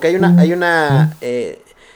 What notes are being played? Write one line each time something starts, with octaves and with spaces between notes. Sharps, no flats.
F3
C#3
D#3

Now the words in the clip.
que hay una, hay una, eh,